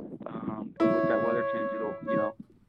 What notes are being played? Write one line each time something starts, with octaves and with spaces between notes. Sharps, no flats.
E4 C#5
C#5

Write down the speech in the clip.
um, and with that weather change, it'll you know